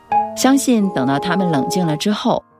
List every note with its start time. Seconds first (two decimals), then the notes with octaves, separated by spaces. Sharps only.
0.12 A3 G#5
0.78 A#1 G#4